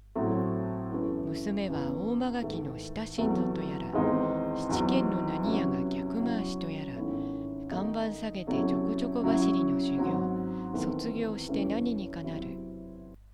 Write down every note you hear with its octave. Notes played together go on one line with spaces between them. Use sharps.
A2 F#3 A3 C4
F#2 E3 A3
E2 C#3 E3
G#2 D#3 A3
E2 C3 F#3 A3
E2 D#3 G#3 C4 D#4
E2 C3 F#3 C4 D#4
C3 F#3 C#4 E4
C#3 F#3 C#4 E4
G#2 D#3 A3 C#4 E4
D#3 A3 D#4
C3 F#3 A3 C#4 E4
C#3 F#3 C#4 E4
G#2 F#3 C4
E2 D#3 A3 C4
F#2 C#3 E3 A3 C#4
C3 F#3 C4 E4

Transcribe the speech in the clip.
娘は大間垣の親親ぞとやら七軒の何屋が客回しとやら看板下げてちょこちょこ走りの修行卒業して何にかなる。